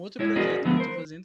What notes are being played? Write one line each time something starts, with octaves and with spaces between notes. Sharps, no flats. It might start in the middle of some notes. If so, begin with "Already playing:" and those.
G#3 E4 C#5
C#4 F#4 G#4 A#4 D5 D#5
D3 F3 G#3 A3 B3
A#4 C5